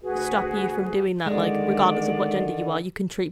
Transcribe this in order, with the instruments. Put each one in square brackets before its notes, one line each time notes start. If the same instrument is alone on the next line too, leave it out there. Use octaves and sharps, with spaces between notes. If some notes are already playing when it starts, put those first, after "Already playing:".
[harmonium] D2 [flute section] F#4 G#4 B4
[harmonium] D3 D#3 [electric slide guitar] G#3 [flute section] D5